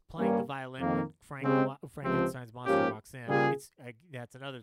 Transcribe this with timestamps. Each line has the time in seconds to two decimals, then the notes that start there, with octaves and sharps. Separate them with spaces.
0.18 G2 G3 A#3 C#4
0.80 F2 D#3 A#3
1.42 C#3 G#3 C4 G4
2.03 C#2 C3 F3 C4
2.66 G#2 F3 A#3 C#4 G4
3.28 C#3 G3 A#3 F4 G#4